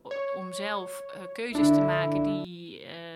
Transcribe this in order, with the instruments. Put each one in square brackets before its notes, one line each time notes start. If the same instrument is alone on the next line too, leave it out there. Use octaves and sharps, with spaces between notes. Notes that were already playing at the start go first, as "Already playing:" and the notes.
[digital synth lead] C#5
[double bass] D3 E4 [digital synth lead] D4